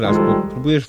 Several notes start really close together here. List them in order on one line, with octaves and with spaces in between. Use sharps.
D#3 G#3 F3 A4 G3